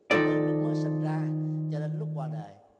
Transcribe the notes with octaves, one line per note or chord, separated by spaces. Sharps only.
D#3 F3 F#3 D#4 A4 D5